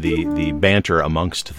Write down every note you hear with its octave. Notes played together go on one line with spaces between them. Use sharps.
D4
A4
D#4
D4